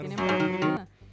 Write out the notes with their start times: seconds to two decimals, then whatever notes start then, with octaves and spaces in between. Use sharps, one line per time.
0.17 F#2 F#3
0.29 G#2
0.40 D#3
0.62 D#3